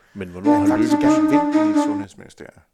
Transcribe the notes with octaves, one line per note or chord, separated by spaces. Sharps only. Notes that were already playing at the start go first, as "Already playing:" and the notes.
D4
D#4
D4
D4
D#4
D4
D#4
D4